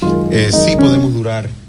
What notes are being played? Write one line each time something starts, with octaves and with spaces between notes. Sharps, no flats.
F#2 D#3 G#3 F4
F#2 D#3 G#3 D#4
C#4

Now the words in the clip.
eh, sí podemos durar